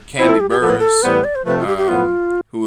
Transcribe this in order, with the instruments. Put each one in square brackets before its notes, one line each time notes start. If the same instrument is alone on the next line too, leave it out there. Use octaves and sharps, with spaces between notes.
[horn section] F3 C4 E4 [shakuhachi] C5
[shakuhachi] A4
G4
G4
[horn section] A2 F3 B3 [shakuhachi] A4
[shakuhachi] B4
A4
[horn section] A2 E3 G3 B3 [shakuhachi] C5
[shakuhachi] B4
D5
C5
[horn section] C3 F3 A3 [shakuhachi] B4
[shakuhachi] F4
G4
G4
[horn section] A2 F3 B3 [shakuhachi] F4